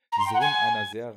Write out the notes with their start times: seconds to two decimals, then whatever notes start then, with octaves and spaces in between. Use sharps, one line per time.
0.12 A#5
0.19 C6
0.26 G5
0.33 F#5
0.41 G#5